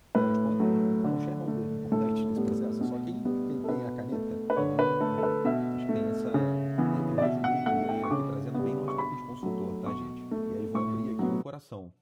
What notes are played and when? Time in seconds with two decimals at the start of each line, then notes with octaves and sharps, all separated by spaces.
0.15 A2 B4
0.60 F#3 A3
1.04 D3
1.48 A3
1.92 A2 A4
2.36 G3 B3
2.81 B2
3.25 G3 B3
3.64 A4
3.69 B2 B4
4.12 A3
4.50 B4
4.56 D3 C#5
4.79 B4
5.01 A3 A4
5.18 A4
5.23 B4
5.45 B2 E5
5.89 A3
6.34 C#3
6.78 E3 B3
7.18 D5
7.21 B2 E5
7.44 F#5
7.66 A3 F#5
7.89 G5
8.04 C#6
8.10 C#3 D6
8.54 G3 B3
8.88 C#6
8.98 B2 B5
9.43 F#3 A3
9.86 B2 C#6
10.31 A3
10.75 A2 C#6
11.19 F#3 B3